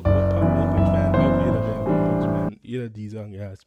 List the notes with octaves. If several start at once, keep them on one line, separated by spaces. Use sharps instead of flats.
F#1 D5
F#2 E3 B3 E4
F#1 E5
F#2 E3 B3 E4 C5
A2
E3 G3 D4
A2